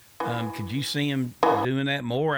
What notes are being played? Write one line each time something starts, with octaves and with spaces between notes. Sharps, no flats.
E3
E3